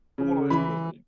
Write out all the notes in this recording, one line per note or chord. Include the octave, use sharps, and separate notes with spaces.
C#3
E3 B5